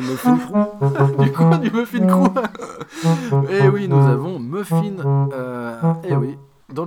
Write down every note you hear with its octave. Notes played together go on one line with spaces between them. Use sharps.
B3
G#3
C#3
C#3
C#3
E3
F#3
E3
C#3
C#3
C#3
E3
C#3
E3
C#3